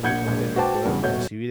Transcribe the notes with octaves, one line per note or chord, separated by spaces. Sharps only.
A#1 F#5 G6 G#6 C#7
E1 A#1
F#4 B4 C5 G5 A5 D6
E2 G2 C#3
D#1 B2 A3 F#4 C#5 G6